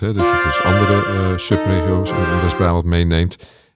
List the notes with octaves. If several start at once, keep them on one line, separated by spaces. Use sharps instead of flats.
F4 C5 D5 F5
D#4 A4
F3 G4 C5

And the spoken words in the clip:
Hè, dat je dus andere subregio's in, in West-Brabant meeneemt.